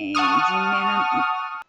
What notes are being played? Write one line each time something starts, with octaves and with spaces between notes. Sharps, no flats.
F#5 A5 C#6 D#6 F6